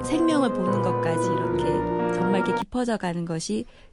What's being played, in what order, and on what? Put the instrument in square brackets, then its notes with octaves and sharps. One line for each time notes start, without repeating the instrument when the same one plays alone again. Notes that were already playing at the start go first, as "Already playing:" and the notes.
Already playing: [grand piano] B2 [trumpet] C5
[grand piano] B3
B2
G#3
[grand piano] A#2 [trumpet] B4
[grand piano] B3
[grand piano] E4 [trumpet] B4
[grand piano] F#3
[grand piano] F3 [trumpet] A#4
[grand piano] D4
F3
A#3
B2
A#3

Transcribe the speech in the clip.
생명을 보는 것까지 이렇게 음. 정말 이렇게 깊어져 가는 것이